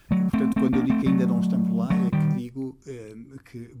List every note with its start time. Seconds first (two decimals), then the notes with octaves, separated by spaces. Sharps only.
0.11 F#3 A3
0.33 A3 C4
0.56 A3 C4
0.73 A#3 D4
0.90 A3 C4
1.06 F#3 A3
1.90 F#3 A3
2.13 D#3 G3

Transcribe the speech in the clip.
Portanto, quando eu digo que ainda não estamos lá, é que digo eh, que.